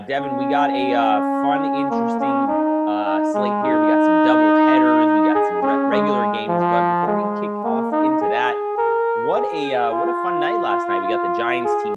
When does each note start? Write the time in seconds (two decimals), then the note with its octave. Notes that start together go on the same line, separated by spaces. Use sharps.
0.19 C#4
1.90 A#3
2.20 C#4
2.48 D#4
3.05 D#4
3.34 G#3
3.63 D#4
5.35 G#4
5.63 C#4
5.92 G#3
6.49 F3
7.07 G#3
7.64 A#3
7.92 D#4
8.21 G#4
8.78 A#4
9.36 G#4
9.92 F4
11.06 F4
11.64 G#4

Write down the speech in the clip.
Devin, we got a uh, fun, interesting uh, slate here. We got some double headers, we got some re- regular games. But before we kick off into that, what a uh, what a fun night last night. We got the Giants team